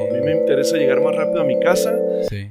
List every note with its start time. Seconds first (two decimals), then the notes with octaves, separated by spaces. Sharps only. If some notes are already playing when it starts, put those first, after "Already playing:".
Already playing: A3 E4 B4 C5 D5
0.10 E4 D5
0.23 B4
0.33 A3 C5
0.57 E4
0.79 A3 B4
0.96 C5
1.02 F#3 D5
1.19 D5
1.26 E4
1.37 C5
1.48 C4
1.54 B4
1.71 F#3 A4
1.94 F#3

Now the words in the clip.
A mí me interesa llegar más rápido a mi casa. Sí.